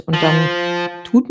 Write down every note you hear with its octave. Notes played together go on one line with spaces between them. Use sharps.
F3